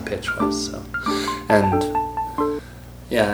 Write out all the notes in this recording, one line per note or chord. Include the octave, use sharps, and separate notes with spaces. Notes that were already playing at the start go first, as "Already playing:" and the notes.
Already playing: A3 C4
F6
A3 D4 G4 D6
F6
A3 D4 G4 D6
C6
A5
A5
D4 A4 G5
A5
A5
D4 A4 C6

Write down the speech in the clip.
pitch was. So, and yeah,